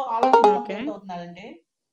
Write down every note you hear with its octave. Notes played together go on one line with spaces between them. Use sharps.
C4
A#4
G#4